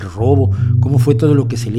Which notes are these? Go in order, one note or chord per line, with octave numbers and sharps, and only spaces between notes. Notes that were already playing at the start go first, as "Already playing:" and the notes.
G2
B2
B2
A#2